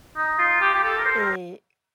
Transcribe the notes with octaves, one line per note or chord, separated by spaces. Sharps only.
D#4
F4
G4
G4
A4
A#4
C5
A#4